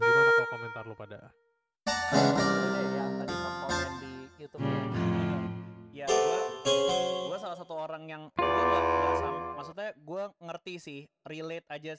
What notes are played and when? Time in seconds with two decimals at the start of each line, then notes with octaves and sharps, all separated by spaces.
0.02 A#4
1.87 D5 F#5 A5 A#5
2.12 C#3 E3 G#3 B3 C#4 D4
2.36 C2 A#4 D5
3.28 F3
3.69 F3 C5 A5
4.58 A#2 C#3 G3
4.93 F2 A2 F3
6.08 A3 B3 G4 A4 C5
6.65 C#4 G#4 C5 G#5
6.88 F#3 C5
8.39 E2 F4 D5